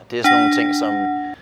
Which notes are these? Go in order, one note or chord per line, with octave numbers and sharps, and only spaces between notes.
D4 F#5 A#6